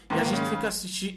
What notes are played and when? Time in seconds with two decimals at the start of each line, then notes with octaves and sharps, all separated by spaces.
0.10 G#2 B2 D#3 A#3
0.33 C#3